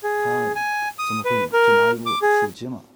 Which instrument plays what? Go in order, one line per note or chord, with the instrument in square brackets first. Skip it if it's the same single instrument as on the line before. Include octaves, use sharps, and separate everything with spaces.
[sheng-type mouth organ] G#4
G#5
D#6
B4
A#4
D6
G#4